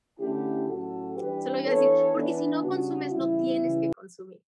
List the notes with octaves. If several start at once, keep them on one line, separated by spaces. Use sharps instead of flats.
D3 A3 C#4 E4 G4
A2 F#3 C#4 F#4 A4
E3 G3 D4 G4 B4
E3 B3 D4 A4 C#5
E3 B3 D4
C#3 G3 D4 F#4
C#3 E3 G3 E4
C#3 E3 G3